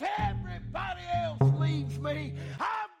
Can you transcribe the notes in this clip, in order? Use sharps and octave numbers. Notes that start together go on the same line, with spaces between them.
D#1 A1
A2
F2 C#3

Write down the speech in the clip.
everybody else leaves me, I've